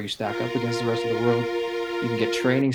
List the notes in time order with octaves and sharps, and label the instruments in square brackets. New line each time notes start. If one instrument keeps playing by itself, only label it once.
[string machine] F4 A#4